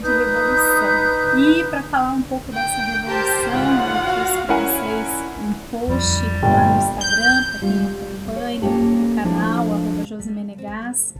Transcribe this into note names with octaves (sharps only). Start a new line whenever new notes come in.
D#4 B4 D#6 G6
G5
G4 A#4 C5 A5 G6
G#2 C#3 F4 F#5
F#4 F5
C#4 E4 A#4 F#5 G#5
F2 F3 G3
G1 G2 A#2 G5
G6
G3 F4
C#5
A#3 C#4 F4 G4 A4
F3 D4 E4 F4 A4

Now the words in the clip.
de revolução. E para falar um pouco dessa revolução, eu já trouxe para vocês um post lá no Instagram, para quem acompanha o canal, Josimenegas,